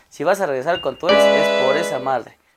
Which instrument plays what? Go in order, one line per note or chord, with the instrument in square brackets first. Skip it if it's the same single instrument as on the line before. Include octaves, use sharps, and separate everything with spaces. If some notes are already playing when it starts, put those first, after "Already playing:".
[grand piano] F7
[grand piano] G#3 C#4 [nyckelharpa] B4 E5 [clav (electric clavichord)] D5